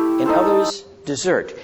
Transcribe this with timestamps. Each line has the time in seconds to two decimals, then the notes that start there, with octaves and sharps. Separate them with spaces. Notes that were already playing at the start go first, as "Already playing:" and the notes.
Already playing: A3 E4 G4
0.26 D#4 A4 C5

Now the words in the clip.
and others desert.